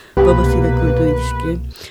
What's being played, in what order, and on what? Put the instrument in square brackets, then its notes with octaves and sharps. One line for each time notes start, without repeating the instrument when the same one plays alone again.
[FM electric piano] C2 [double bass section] B2 A#3 [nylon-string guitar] G4 [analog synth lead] B4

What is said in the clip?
Babasıyla kurduğu ilişki,